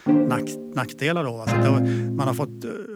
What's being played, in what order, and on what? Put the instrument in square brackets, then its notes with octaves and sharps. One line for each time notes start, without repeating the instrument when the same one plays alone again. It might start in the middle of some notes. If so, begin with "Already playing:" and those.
[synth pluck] D#3 A#3 D4 G4 C5
A#2 G#3 C4 F4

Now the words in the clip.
nack, nackdelar. Då, så det, man har fått, eh,